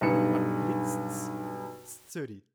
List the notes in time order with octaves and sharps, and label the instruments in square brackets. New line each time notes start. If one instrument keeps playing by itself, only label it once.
[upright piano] B1 G2 D#4 B4 C#7